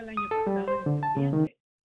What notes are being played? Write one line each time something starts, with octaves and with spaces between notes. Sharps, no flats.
D#6
A4
G3
C5
D3
A5
C#3
D#3